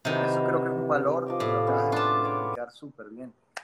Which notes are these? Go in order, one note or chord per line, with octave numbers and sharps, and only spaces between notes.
C3 D#3 E3 F#3
F3 D#5 D6
A2 D5
B3 C#4 G#4
D4 F4 G4 A5
C#5 D6